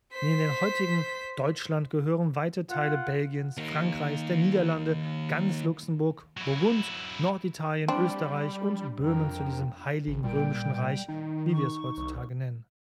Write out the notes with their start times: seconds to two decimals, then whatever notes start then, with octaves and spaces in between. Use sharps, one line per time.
0.13 C5 B6
2.70 F4 F#5
3.57 D#3 A#3
6.37 F#3 E4
7.88 G3 C4 D4 B5
9.03 F2 A#4 G5 A#5
10.07 G#1
10.24 A#2 G3 G5
11.09 D#3 D#4
11.53 C#6
11.97 C2